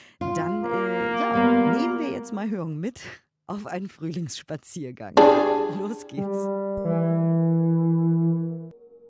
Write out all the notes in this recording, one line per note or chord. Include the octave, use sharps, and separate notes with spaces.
F4
A#3
G3 B3 F4
G3 D4 G#4
G3
E3